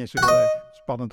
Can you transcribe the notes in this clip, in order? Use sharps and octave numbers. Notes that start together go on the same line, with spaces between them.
F#5
F#4
D#5